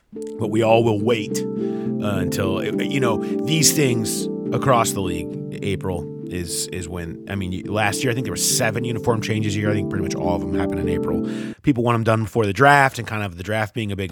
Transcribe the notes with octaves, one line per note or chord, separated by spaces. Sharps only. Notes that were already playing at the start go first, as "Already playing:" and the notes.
A3 D4 A4
D3 G3 E4 G4
G3 E4 G4
C3 A3 C4 A4
C3 G3 D4 A4
A3 E4 G4
C3 A3 C4 G4
D3 C4 A4
A3 E4 G4
G3 D4 G4
A3 E4 G4
A3 D4 G4
E3 C4 G4
A3 E4 G4
G3 D4 A4
C3 A3 D4 G4
C3 G3 D4 G4
G3 D4 A4
D3 G3 D4
D3 G3 C4
D3 A3 D4 A4
A3 C4 E4
E3 C4 A4
C3 A3 E4 A4
A3 E4 G4
A3 C4 E4
C3 E3 C4 E4 A4
G3 D4 A4
E3 G3 C4 A4
D3 C4 G4
G3 C4 A4
C3 G3 D4
D3 C4 E4
D3 A3 E4 G4
E3 G3 E4 G4
G3 D4 G4
G3 D4 G4
C3 A3 D4 A4
A3 C4 E4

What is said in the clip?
but we all will wait uh, until you know these things across the league. April is is when I mean last year I think there were seven uniform changes a year. I think pretty much all of them happened in April. People want them done before the draft, and kind of the draft being a big